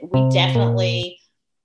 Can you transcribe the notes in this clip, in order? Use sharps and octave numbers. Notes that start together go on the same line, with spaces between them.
C3
A#2